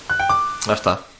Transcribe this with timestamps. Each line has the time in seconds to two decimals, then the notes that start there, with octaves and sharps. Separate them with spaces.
0.10 F#6
0.20 G5
0.29 D6